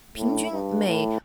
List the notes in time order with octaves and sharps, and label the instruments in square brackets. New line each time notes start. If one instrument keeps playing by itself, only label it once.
[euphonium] A2
G2
A2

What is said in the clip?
平均每